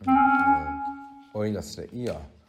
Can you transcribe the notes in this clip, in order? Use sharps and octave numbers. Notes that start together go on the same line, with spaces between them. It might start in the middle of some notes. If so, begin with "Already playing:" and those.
C4
C#4